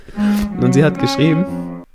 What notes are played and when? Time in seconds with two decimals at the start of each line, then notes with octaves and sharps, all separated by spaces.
0.14 G#3
0.51 F#3
0.95 C#4
1.46 F2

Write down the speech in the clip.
und sie hat geschrieben,